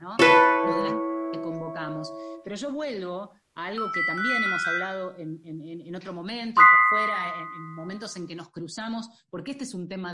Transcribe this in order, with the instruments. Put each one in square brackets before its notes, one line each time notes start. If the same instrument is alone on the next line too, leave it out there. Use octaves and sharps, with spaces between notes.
[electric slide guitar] E4 C#5 [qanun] A4 B4
[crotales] E6
B6
F#6
D#7
F6
G6
[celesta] C6 D#6 F#6 B6 C7